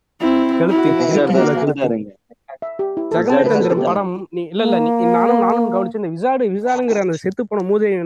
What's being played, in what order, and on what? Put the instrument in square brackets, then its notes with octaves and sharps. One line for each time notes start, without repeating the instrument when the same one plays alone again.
[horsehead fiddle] C4 E4
E4 F#4
A#3 F#4
[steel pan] E5
G4
E4
A4
A5
B4
A4
G4
[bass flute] A#3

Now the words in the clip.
கெளுத்தி கெளுத்தி? செத்துட்டாருங்க. ஜெகமே விசாடு தந்திரம் செத்துட்டாங்க. படம் நீ இல்ல இல்ல நீ நானும் நானும் கவனிச்சு இந்த விசாடு விசாடுங்கிற அந்த செத்து போன மூதேவி